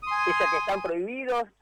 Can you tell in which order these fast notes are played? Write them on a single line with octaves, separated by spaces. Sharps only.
D#6 C6 G#5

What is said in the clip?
pese que están prohibidos,